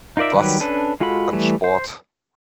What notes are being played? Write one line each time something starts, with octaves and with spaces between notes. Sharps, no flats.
D#4 F4 A#4 D5 E5
D#3 F#3 G3 G4 B4
C#4 D4 A4 B4
G#3 F4 F#4 A4 B5
E3 G3 A3
C5